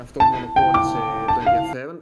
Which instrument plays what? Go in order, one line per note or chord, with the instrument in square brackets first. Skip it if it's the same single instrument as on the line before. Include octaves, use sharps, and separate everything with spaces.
[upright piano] A5
G5
D6
A5
F5